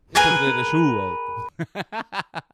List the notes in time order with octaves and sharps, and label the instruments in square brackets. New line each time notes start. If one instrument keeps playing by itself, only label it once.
[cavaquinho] G#4 A#4 B4 G#5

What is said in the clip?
Ich bin ein Schuh, Alter.